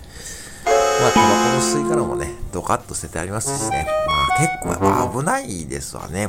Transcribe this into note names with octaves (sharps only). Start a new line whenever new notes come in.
C4 F#4 G#4 A4 C#5 F5
A3 F4 G#5 B5 C#7
C#3
A2
G5
D#5
C#6
F#5
F2
G2
B2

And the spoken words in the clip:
まあ、タバコの吸い殻もね、ドカッと捨ててありますしね。まあ、結構やっぱ危ないですわね。